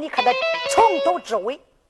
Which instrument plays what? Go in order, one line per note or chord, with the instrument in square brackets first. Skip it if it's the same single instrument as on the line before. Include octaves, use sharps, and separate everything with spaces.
[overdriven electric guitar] B4
C5
E5
B4
C#5